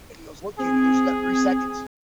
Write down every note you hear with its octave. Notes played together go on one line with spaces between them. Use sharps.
C4 G#4